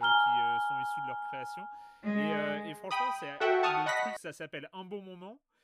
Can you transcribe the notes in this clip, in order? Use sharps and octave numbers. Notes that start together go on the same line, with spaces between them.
G#5 A#5 F6 G7
G#3
G5 B5 D#6
F#4 A4 E5 F#5 G5
F#5 A5 C#6 D#6 F6
D#5 F#5 B5 A#6 B6